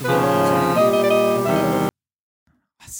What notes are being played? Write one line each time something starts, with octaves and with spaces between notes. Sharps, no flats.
D#2 C#3 F3 B4
C#5
A#2 G3 D#5
D#5
D5
D#5
E2 C3 D#3 G3 E5
D#5
C#5
C5